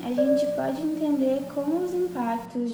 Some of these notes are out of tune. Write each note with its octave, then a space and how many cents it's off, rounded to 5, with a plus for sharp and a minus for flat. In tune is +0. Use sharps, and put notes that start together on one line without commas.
D5 +10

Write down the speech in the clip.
a gente pode entender como os impactos